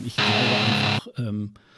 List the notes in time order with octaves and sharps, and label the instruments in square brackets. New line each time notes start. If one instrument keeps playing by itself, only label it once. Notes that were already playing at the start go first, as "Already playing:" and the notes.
[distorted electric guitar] C#2 G#2